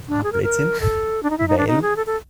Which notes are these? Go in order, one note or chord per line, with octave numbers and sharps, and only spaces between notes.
D4
G#4
A#4
A#4
A4
D4
D#4
E4
D#4
D4
D#4
G#4
A4
A4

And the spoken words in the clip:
Na, Blödsinn, weil